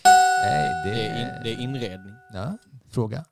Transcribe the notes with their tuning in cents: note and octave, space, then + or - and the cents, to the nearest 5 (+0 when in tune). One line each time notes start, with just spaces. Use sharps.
G4 -30 F#5 -5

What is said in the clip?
Nej, det, Det är, in, det är inredning. Ja, fråga.